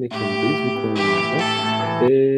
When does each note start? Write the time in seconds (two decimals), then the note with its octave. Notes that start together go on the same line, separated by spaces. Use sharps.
0.11 A2 G4
0.32 A2
0.53 A2
0.75 B3
0.95 E3 G4
1.16 A2
1.37 A2 A4
1.59 A2
1.80 E3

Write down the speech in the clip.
ne konudayız bu konularda? E,